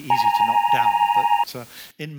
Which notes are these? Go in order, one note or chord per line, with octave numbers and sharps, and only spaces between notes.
G#5 A#5